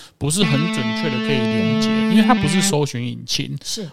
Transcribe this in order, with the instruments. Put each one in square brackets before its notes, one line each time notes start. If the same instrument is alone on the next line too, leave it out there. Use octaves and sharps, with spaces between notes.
[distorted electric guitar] A3
G3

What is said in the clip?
不是很准确的可以连接，因为它不是搜寻引擎，是。